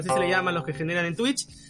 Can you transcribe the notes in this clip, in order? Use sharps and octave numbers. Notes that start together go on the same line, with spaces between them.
C3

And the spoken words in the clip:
así se le llama a los que generan en Twitch,